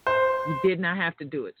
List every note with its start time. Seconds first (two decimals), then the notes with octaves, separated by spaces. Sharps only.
0.07 C5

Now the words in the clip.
You did not have to do it.